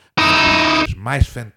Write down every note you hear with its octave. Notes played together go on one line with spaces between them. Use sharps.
D#4 E4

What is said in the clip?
em ruínas, mais